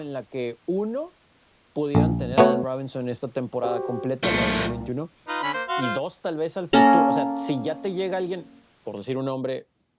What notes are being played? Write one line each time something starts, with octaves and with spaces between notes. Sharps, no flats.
A#1
A3 B3 F#4 C#5
F#4 G4 C5
C2 A#2 F3 A3
D#4 F4 B4
D3 C#4 B5
A#3 C5
F#4 F5 C6
F4 C5
A#3 C#4 A4 A#5